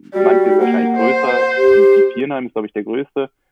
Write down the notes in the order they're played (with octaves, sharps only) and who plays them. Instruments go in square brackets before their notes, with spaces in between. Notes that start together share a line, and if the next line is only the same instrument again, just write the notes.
[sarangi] G3 [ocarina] F#4
[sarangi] A#3 [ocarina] F#5
[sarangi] C5
[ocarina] G4